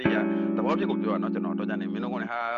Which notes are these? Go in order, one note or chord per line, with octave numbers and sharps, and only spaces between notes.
F#3 G#3 C#4 D4 E4 G4